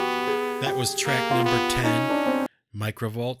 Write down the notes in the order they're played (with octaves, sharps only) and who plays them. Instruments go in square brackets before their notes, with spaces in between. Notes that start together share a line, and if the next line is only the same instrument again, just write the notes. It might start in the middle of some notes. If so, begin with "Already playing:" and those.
Already playing: [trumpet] B3 [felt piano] F#4 G4
[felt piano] G#4
G4
[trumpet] A#3
[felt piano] F4
[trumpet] B3
[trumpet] C#4 [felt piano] D#4
[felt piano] D4
C4